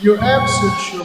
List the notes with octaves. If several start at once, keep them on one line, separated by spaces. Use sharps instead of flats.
F1 A#2 G3 C#6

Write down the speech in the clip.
your absence, you're